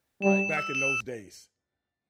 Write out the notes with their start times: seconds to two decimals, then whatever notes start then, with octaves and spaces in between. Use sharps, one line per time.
0.22 G3 E7
0.40 E7
0.57 E6
0.75 E7